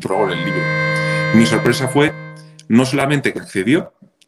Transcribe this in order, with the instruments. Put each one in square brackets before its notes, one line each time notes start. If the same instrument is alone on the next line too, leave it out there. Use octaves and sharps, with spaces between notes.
[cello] D#3 C5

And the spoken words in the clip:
del libro. Mi sorpresa fue no solamente que accedió,